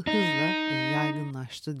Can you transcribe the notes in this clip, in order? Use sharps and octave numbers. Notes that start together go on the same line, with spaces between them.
D#4